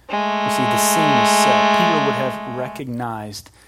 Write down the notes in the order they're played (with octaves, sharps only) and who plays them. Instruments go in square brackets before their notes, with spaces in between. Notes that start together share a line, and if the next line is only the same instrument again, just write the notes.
[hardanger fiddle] G#3 A3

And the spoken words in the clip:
You see, the scene is set. Peter would have recognized